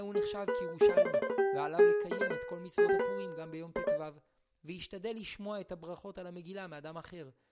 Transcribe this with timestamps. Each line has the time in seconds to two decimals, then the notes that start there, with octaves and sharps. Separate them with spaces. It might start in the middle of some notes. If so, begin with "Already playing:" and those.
0.15 G#4
0.48 B4
0.81 G#4
0.89 C5
0.97 D5
1.05 C5
1.14 D5
1.22 C5
1.30 B4
1.38 G4
1.79 G#4
2.11 B4
2.21 C5
2.30 B4
2.78 G#4
2.89 G4
2.99 B4
3.76 C5
3.87 D5